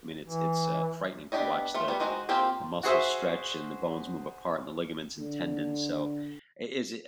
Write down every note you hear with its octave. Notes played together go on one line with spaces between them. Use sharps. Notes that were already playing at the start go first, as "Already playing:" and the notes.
E3
B3 D4 G4 C#5 D#5
A3 F4
G3 B3
G#3 D#4 F#4 C5
A#3 C4 F4 G4 C5
F#4 G#4 C5 E5
D3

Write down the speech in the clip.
I mean, it's it's uh, frightening to watch the the muscles stretch and the bones move apart and the ligaments and tendons. So, is it?